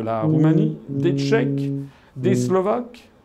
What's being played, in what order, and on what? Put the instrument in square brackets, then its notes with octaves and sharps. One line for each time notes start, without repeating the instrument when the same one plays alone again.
[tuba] D#3
C#3
B2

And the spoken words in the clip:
la Roumanie, des Tchèques, des Slovaques,